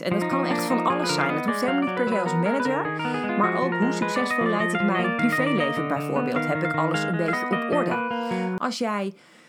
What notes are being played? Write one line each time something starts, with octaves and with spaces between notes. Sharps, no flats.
F3
D#4
F3
A#3 D4
F3 D#4
F3 G#4
B4
D3 A#4
F5
B3 D#5
G#3 D5
F#3 F5
F#3 D5
B4
F#3 B4
B3 A#4
G#3 A#4
B4
D3 A#4
D#3 G#4
A#4
B3
G#4
G#3
F4
F3 F#4
F3
A#4
G#3
G#3 B4
D5
B3
D#5
F3 D5
F3 D#5
F5
F3
A#3 D#5
D5
D#3 F5
D#5
D#3
D5
A#3 D#5
D3
D3
B3
D#3 F5
D#3
F5
D#3
G#3 F5
G#3
F5
B3 D#5
A#3 D#5
F3 D#5
A#3 B4
A#3
F#3